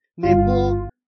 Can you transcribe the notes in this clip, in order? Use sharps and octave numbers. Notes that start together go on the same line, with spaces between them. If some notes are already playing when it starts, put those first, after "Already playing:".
G1 F4